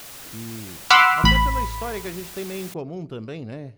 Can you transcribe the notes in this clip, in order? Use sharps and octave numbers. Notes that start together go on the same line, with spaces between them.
F#5 B5 C6 D6 E6 F6
A1 B5